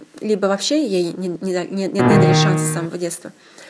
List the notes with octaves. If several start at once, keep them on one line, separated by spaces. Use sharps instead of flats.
B2
A#2
D#3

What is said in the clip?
либо вообще ей не, не, не, не дали шанса с самого детства,